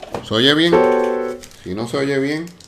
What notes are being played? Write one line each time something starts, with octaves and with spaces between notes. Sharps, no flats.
B3 F#4 G4 A4 C5 C#5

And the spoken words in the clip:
¿Se oye bien? Si no se oye bien,